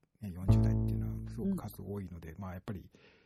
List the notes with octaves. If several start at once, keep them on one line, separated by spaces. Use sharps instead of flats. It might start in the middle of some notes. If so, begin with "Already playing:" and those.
A1 A2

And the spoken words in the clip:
ね、40代っていうのはすごく数多いので、まあやっぱり、